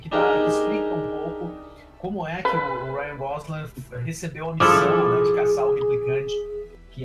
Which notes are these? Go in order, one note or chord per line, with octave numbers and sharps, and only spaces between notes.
D4 D#4 G4 G#4 A#4
B4
F3 E4 G#4 A4 D6